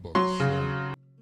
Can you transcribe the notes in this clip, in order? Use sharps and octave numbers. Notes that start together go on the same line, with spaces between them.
F#3 C6
C#3